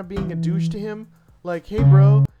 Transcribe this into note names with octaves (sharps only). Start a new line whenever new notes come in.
E3
C#3